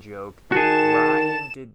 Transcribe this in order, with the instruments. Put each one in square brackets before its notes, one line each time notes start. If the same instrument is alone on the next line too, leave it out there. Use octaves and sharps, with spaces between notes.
[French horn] D#3 [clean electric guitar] F#4 G#4 [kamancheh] A5 [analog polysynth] E7